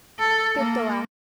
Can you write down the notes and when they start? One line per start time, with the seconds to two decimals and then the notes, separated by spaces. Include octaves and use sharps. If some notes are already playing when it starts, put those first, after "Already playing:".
0.20 A4
0.58 A#3